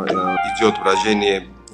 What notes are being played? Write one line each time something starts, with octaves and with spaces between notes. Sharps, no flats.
D#6
G5
F5
G5
F5
G#5
G#5
A#5
G5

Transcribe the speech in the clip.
идет брожение